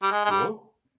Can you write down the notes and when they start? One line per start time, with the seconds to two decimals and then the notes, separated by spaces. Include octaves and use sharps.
0.03 G3
0.12 G#3
0.25 G#3
0.30 G3